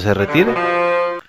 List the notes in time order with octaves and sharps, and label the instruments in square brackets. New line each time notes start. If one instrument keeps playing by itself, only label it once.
[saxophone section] G3
D3
G2
B2
F3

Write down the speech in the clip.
se retire,